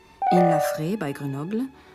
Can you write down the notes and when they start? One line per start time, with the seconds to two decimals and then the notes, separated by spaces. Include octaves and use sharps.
0.22 G5
0.27 F#5
0.32 D#5
0.36 D5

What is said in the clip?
In La Fray bei Grenoble